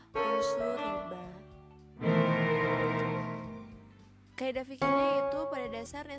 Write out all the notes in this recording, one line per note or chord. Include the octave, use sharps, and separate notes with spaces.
C#4 A4 A#4
E5
D4
B2 D#3 E3 A3 A#4 C5
C#4